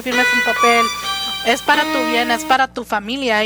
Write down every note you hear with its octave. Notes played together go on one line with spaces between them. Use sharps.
B4
D6
G5
D#4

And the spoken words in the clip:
firmes un papel, es para tu bien, es para tu familia.